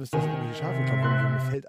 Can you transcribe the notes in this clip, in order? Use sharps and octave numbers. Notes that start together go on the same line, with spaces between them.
D#3 G#5
C3 E5
C6 F#6